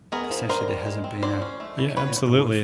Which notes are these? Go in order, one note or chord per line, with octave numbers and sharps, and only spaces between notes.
B3 G#4 A#4
F3
D4 A#4 C5
G3
G#3
C4
F#3 C5 D5
C#4
A3
E3
B3 B4 C#5